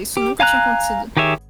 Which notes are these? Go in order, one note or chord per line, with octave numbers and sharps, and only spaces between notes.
G4
F5 G#5 A#5 F#6
D#3 G4 G#4 C#5 E5